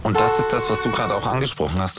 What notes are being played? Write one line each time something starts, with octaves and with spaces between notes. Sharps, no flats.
F#4 A4 F#5 A5 C6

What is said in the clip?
Und das ist das, was du gerade auch angesprochen hast.